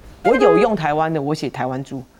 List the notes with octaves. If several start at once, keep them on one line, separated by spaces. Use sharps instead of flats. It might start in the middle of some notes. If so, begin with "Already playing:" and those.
F5
C5
G#4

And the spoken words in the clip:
我有用台湾的，我写台湾猪；